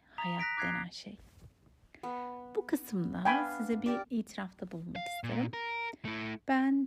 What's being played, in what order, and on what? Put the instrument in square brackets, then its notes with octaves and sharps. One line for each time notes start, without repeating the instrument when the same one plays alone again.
[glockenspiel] A#5 D#6 B6 F7
F#6 A#6 B6 D7
D6 F#6 G#6 C7
[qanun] B3
[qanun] B3 D4 F5 [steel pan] G5 G#5 B5
[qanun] G4 A#4 D5
[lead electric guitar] F5
A#2
A#4
A3 E4